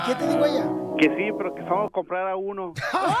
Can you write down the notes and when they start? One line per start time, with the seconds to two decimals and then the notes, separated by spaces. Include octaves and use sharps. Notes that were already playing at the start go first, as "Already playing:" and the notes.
0.18 B1 B2 D4 E4
0.53 C#4 D#4
0.87 D#2 C#3 E3 C#4 D#4
1.56 E2